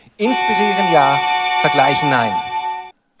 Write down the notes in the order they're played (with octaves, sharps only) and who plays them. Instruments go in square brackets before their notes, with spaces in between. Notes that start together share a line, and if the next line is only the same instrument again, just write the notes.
[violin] F#4 D6 [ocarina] A5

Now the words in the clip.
Inspirieren ja, vergleichen nein.